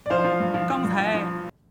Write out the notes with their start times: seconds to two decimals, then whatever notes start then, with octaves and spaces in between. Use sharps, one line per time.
0.06 D5
0.10 F3 C5 F5
0.24 F3
0.40 G2
0.54 F3
0.70 F3
0.85 G2
0.99 F3
1.14 F3